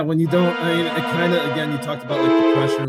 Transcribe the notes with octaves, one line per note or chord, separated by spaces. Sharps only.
A#3 B3 B4 D#5 F5
E4 G#4 A4 C5